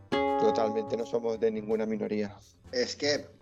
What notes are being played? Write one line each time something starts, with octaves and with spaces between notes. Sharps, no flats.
C#4 G#4